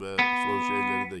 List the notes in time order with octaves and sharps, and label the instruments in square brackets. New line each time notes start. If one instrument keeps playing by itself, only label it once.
[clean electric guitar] B3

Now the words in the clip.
ve son şeyleri de